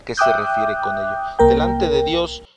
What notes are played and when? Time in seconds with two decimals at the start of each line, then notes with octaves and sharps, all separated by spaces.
0.17 E5 G5 D6 D#6 F#6 G6
1.39 C2 A#3 A#4 G5